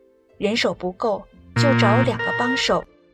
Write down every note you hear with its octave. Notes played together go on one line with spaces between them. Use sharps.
A#2
A#4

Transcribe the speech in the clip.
人手不够就找两个帮手，